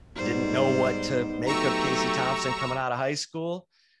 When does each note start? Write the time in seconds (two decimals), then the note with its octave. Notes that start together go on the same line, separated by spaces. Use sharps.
0.16 G#2 G3 B3 D#4 C5
1.46 F#3 A3 F#4 G4 A#5 C#6 E6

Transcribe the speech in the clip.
didn't know what to make of Casey Thompson coming out of high school